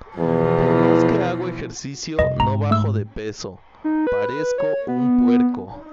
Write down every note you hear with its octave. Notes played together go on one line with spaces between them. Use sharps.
E2 B2 E3 F3
C2 F2 D#5
G#2 A#5
A3 E6
D#4
B4
C#5
B3